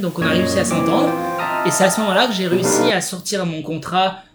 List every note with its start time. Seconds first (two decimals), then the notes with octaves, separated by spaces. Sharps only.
0.21 F#2 A#2 C#5 D#5 G#6
0.71 E3 C4 D6
1.07 F4 C5 G5
1.38 D#5 E5 A5 A#5 D#6 F6
2.52 B2 F#3 G3
2.64 G3 A3 D4 D#4 B4 F5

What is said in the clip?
Donc on a réussi à s'entendre. Et c'est à ce moment-là que j'ai réussi à sortir mon contrat